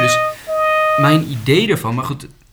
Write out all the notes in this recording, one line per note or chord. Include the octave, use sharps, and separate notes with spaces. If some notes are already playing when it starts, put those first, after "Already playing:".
Already playing: D#5
D#5